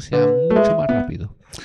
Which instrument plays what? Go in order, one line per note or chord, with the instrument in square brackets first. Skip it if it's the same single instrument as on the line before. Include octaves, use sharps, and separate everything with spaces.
[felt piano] D3 [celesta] B4
[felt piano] A3
[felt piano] G#3 [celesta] E5
[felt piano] B3